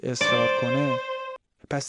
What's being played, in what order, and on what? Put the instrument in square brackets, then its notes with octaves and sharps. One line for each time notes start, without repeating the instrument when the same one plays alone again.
[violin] C5 [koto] D5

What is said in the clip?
اصرار کنه پس